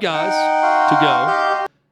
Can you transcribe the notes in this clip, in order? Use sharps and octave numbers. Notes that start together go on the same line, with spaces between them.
D#4 F#5 G5
F#4 F5 C6
G4 D#5 G6